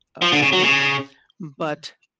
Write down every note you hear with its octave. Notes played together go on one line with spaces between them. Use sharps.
F3
D3
C#3
F#3
C#3